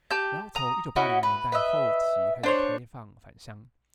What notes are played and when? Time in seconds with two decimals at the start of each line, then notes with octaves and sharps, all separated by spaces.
0.11 G4 A5 G6
0.55 A#5 D#6
0.96 C#4 E4 F#4 D#5
1.23 B4
1.52 B4 D#5 E5
2.43 D4 C5 C#5